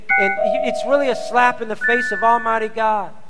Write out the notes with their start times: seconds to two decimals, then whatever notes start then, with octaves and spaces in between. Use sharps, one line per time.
0.09 G5 F#6 C7 C#7
0.37 D#5 E5 F#5
1.81 F#6 A6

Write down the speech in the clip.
in, it's really a slap in the face of Almighty God.